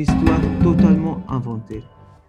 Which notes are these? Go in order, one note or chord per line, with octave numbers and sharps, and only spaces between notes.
C4
C#4
C4
F3
G3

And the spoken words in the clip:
histoire totalement inventée.